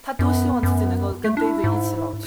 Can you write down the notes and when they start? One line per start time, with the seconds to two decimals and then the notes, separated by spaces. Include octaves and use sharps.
0.19 F#2 B3
0.63 F#2
1.24 A3
1.37 D4 E4
1.64 G#2